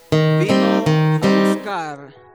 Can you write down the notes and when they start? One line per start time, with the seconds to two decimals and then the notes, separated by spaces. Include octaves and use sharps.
0.12 D#3
0.49 G3 C4 D#4
0.86 D#3
1.23 G3 C4 D#4